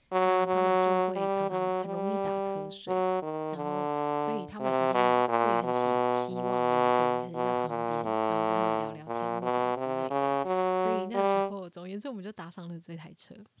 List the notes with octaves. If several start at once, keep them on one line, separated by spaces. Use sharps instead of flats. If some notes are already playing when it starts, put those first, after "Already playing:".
F#3
F#3
G3
F#3
G3
F#3
D#3
D3
C3
B2
A#2
B2
B2
B2
A#2
A2
A#2
B2
C3
C#3
F#3
G3